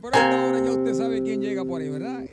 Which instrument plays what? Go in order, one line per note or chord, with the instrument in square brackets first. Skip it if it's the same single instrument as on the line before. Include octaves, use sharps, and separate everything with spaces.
[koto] C3 [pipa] A#3 A#4 G#5